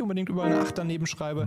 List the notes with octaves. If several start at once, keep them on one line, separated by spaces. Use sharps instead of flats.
G3 A#3 D#4